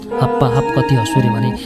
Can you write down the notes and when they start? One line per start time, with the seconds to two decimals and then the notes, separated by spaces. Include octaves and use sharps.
0.11 B3 A#4 F5
0.48 G#5 A#5
1.15 G#3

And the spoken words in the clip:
हप्पा हप कति हँसुरे भने